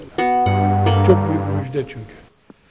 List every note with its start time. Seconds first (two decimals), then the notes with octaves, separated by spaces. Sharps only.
0.18 B3 F#4
0.46 G2 F#5
0.86 A#3 A4 B4